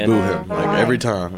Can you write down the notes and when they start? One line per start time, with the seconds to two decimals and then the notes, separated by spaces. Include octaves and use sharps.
0.10 F#3 A#3
0.50 D#3 G#3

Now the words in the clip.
would boo him like Why? every time.